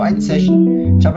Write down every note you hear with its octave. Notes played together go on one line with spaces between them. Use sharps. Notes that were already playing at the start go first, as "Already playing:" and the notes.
Already playing: G#3
D3
F#3
E4
B3
F#2